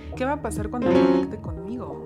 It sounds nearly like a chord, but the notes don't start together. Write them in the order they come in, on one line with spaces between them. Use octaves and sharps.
C4 F3 F#3 C#4